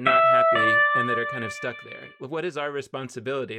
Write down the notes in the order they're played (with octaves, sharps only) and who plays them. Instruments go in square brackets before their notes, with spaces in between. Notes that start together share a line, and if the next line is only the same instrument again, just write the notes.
[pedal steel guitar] E5
D5